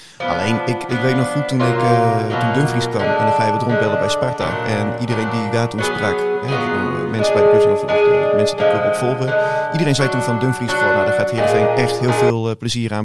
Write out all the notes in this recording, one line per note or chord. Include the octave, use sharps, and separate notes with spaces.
F3 B3 D4
F3 B3 D4
B2 F#3 A#3 F4
B2 F#3 A#3 F4
D3 G#3 D4
D3 G#3 D4
A#2 F#3 D4
A#2 F#3 D4
F#3 B3 F4 G#4
F#3 B3 F4 G#4
G#3 D4 G#4
G#3 D4 G#4
D3 F3 G#3
D3 F3 G#3
F#3 D4 F#4
F#3 D4 F#4
A#2 G#3 D4 G#4
A#2 G#3 D4 G#4